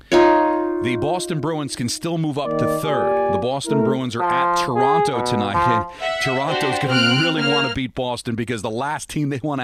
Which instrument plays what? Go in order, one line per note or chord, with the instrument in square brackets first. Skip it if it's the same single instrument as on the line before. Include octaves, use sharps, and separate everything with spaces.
[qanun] D#4 F4 C#5
[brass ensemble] D#3 A#3 D5
A#2 G4 D5 G#5
A3 E4 A#4
[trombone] F3
G#4
B2
F3
[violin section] E5 F#5
D4 F#4 G4 C5
C4 F6 F#6 D7
A#3 F6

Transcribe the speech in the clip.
the Boston Bruins can still move up to third. The Boston Bruins are at Toronto tonight, and Toronto's going to really want to beat Boston because the last team they want to